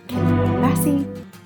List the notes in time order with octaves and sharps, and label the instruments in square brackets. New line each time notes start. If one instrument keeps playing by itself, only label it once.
[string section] G1 G2 E3 B3